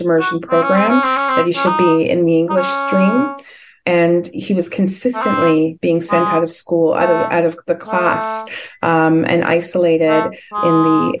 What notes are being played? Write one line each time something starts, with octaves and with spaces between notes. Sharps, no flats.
F#4
C4
C#4
C4
C#4
C4
C#4
C4
C#4
D#4
D#4
C#4
A3
C4
G#3
A3
A3
A3
G#3